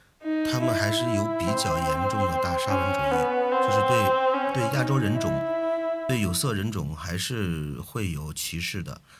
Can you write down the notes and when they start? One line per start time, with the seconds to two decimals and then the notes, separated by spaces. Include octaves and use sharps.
0.23 D#4
0.64 E4
1.47 C4
2.69 C#4
3.11 B3
3.52 C4
4.34 C#4
4.75 D#4
5.15 E4